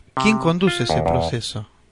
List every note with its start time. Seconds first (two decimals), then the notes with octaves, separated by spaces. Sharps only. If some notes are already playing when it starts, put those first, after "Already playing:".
0.17 C3
0.67 F4
0.90 D#2
1.06 E2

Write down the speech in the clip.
quién conduce ese proceso